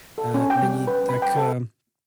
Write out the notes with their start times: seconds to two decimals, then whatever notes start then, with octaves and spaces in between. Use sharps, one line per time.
0.18 A4
0.34 C#4
0.50 G5
0.63 G3
0.87 B4
1.09 B5
1.22 G5
1.36 A4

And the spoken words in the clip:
uh, není tak uh,